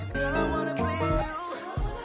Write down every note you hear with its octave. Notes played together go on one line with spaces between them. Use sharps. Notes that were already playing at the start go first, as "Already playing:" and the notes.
C#3 G6
G3 E4 A4 E5
F2 A#3 F#5 C6
D#3 E4 A#4 D6 E6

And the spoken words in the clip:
Cause girl, I wanna please you.